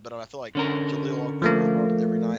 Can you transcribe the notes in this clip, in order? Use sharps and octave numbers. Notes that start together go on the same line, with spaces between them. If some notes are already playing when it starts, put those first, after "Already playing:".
D3 C#4 A#4
F3 A3 A#3